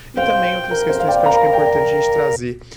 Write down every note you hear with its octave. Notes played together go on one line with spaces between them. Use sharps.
C5 F5 G5
A#4
C5
F5
D5 G5
A#4 F5 A#5
D5 G5